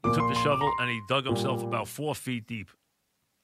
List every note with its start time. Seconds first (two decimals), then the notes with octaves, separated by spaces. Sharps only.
0.04 A#2 F3 A#3 D6
0.20 C6
0.36 C6
0.52 D6
0.61 A#5
0.67 C6
1.29 A#2 G3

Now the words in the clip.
He took the shovel and he dug himself about four feet deep